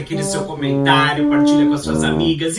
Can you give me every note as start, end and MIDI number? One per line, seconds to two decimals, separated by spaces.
0.13 0.43 55
0.60 1.05 49
1.18 1.72 62
1.84 2.26 39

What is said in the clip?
aquele seu comentário, partilha com as suas amigas,